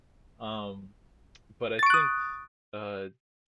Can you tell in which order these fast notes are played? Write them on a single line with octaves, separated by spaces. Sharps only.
A6 C#6 D7 F#6 D#6